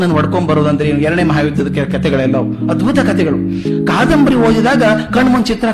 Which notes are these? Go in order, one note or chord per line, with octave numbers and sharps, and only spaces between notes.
G#1 G#2 F#3 C#4
G#1 G#2 F#3 C#4
E2 C#3 G#3 D#4
E2 C#3 G#3 D#4
D#2 C#3 F#3
D#2 C#3 F#3
A#2 G#3 B3 D#4
A#2 G#3 B3 D#4
G#1 G#2 F#3 C#4 E4
G#1 G#2 F#3 C#4 E4
D#3 G#3 C#4 E4 G#4
D#3 G#3 C#4 E4 G#4
D#3 A#3 D#4
D#3 A#3 D#4
A#1 A#2 G#3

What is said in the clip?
ಅನ್ನು ಹೊಡ್ಕೊಂಡ್ ಬರೋದಂದ್ರೆ ಎರಡನೇ ಮಹಾಯುದ್ಧದ ಕಥೆಗಳೆಲ್ಲ ಅದ್ಭುತ ಕಥೆಗಳು. ಕಾದಂಬರಿ ಓದಿದಾಗ ಕಣ್ಮುಂದ್ ಚಿತ್ರ